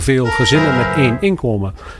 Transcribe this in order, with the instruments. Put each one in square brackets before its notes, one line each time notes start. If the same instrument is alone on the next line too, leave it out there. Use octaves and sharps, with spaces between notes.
[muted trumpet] A4 [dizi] A#4
[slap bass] F#1 [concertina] G#4 C5 E5 [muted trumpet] B4